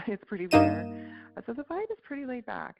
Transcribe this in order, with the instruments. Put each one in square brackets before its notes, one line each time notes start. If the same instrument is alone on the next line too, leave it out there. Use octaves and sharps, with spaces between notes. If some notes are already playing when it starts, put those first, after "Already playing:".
[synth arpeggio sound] G2 A#3 D#4 D#5 D#7 E7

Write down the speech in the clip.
it's pretty rare. Uh, so the vibe is pretty laid back.